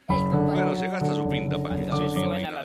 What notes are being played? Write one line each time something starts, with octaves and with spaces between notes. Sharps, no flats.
F#1 B5
D3
F#3
F#3
D3
F#1
D3
F#1
D3 D6
F#2 D6